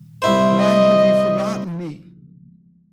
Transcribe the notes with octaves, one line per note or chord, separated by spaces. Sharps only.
C2 E4 C5
D#5